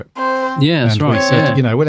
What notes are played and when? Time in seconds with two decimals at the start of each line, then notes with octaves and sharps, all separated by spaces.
0.17 C4 C5
1.13 C4 C#5